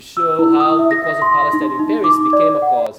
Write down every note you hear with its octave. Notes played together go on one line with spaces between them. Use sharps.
E6
E4
D#6
E5
A#6
C6
D#4
D#4
D6
D5
F#5